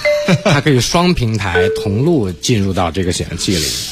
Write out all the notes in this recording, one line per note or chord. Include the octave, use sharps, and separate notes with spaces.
D5
A4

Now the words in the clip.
它可以双平台同路进入到这个显示器里。